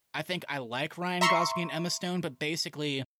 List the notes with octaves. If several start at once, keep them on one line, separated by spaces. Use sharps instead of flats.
E5 A#5 C6 C#6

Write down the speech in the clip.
I think I like Ryan Gosling and Emma Stone, but basically